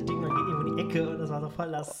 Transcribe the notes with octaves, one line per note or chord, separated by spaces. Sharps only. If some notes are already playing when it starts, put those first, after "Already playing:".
Already playing: E2 C3 E3 A3
C#6
D6
D#6
A2 E3 G3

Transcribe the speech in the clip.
Ding. Man geht irgendwo in die Ecke und das war so voll das.